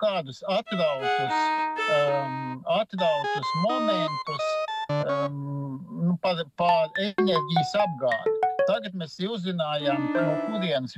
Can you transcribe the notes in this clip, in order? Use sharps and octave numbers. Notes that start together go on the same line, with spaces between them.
E5
G#4 F#5
D#4
A4
D#4
A5
G#4
C6
D#4
C6
C#6
D#5
A5
D3
C#4
A5
A6
F#4
C6
F#5
G#5
A#6
A4
F#5
C#5
D4 D#4
E3 E4 C5 E5 F6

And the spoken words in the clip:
kādus atrautus, um, atrautus momentus um, nu, par, par enerģijas apgādi. Tagad mēs uzzinājām, no kurienes